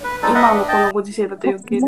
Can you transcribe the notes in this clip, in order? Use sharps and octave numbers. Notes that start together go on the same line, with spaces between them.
B4
G3 C4 D#4 A4
B4 D#5 E5 F#5
D4
D#5 G5 A5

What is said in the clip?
今のこのご時世だと余計で。